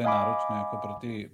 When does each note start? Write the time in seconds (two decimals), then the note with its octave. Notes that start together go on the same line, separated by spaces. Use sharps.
0.04 D#5 F5 G#5 B5 D6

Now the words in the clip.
je náročné jako pro ty,